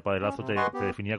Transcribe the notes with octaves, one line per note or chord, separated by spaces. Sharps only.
C#4
C3
B4 D#5 F#5 G#5 C6 C#6
B3 G4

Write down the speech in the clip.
Padelazo te, te definía